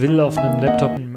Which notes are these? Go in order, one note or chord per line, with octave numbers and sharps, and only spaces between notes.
D#3
D#3
E5 G#5
A#3
A#3 D#5 F#5